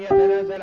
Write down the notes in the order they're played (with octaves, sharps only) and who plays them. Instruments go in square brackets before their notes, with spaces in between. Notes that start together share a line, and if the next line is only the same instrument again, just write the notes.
[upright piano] G4